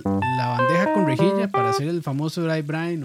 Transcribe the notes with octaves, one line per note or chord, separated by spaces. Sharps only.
G2
A5
C5
D#4
G3
G4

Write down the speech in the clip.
la bandeja con rejilla para hacer el famoso dry brine?